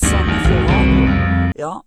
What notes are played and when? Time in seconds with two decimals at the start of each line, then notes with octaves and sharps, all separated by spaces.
0.02 D2 G2
0.28 D#2
0.45 G#1 D#2
0.68 C2 B2
1.06 F2